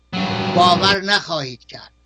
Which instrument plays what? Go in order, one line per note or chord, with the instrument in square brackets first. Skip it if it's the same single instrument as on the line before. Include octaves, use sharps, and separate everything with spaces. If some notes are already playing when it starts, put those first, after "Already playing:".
[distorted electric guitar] G2 F#3